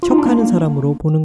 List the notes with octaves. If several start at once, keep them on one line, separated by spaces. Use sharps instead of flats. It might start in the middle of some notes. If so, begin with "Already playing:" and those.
F4
D#4
D4
A#3